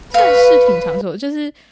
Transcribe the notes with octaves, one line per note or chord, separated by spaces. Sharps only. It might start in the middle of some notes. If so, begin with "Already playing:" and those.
B4 F5 C#6